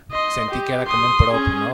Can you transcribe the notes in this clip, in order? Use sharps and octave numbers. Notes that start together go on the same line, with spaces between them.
D#5 C6
G4
C6 D#6
C#4 G#4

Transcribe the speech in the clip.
sentí que era como un prop, ¿no?